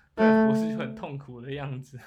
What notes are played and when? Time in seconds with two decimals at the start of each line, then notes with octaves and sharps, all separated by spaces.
0.18 A3